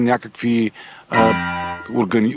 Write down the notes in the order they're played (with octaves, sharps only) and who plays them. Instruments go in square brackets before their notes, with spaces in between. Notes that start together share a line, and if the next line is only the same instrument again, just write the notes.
[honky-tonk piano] F2 G5 B5 F6 A#6 B6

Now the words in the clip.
някакви... А, органи,